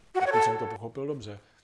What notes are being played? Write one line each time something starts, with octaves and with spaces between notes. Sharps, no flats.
F#4
F#5
C#5
A4